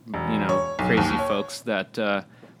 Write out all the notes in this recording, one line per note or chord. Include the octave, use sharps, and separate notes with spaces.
E1
C#5
B1
D#2
C#5